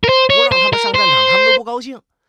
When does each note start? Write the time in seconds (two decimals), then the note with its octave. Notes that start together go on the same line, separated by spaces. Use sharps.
0.04 A#4
0.09 C5
0.30 C#5
0.52 C5
0.73 A#4
0.94 C5